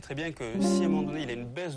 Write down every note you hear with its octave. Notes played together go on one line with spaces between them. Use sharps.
G3 C#4 F4